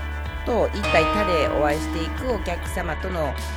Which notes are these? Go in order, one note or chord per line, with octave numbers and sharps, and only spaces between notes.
D#3 D#4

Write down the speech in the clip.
と一体他でお会いしていくお客様との